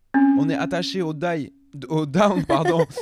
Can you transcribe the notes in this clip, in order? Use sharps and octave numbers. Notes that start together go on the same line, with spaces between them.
C4 C#4